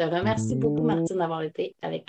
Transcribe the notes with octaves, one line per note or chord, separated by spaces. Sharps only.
A2
A2
C3
D3
D#3
E3